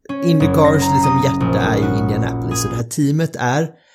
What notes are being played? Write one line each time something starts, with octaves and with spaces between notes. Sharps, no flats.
C#4
F#1
A#6
A#5
D#6
A#1
F#4
G#4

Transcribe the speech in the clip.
Indycars liksom hjärta är ju Indianapolis och det här teamet är